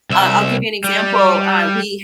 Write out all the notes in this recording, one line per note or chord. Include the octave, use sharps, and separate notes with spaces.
C2 E5
G3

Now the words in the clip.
Uh, i'll give you an example. Uh, we